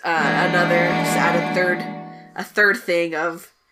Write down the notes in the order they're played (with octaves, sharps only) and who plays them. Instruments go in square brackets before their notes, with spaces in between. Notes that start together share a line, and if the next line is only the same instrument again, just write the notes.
[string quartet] E3 G#3 A#3 D4 F#4